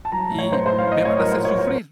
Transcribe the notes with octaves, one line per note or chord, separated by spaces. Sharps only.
A5
F#3 A#5
A2
C#5
F#3 C5
A2 C5
F5
A2
D#5
A2 C#5
F#3 A#4
A#2 C5
C#5
A#3 C5